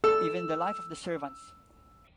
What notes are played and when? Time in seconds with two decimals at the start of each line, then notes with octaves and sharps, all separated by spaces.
0.04 A4 E6